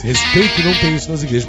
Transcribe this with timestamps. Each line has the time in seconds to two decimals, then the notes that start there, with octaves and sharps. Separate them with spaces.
0.15 A#3
0.25 B3
0.42 A#3
0.57 B3
0.73 A#3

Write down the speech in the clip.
Respeito e não tem isso nas igrejas.